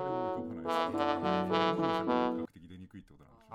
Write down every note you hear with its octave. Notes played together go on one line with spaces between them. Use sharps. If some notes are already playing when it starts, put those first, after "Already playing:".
Already playing: F#3 A4
E4
B3
E3 A4
D3 E4
D3 F#3
E3 A4
E3 E4
B2 B3